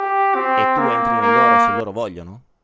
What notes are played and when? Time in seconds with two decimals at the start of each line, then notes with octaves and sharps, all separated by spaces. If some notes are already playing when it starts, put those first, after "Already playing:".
Already playing: G4
0.35 C4
0.79 A#3
1.21 A#3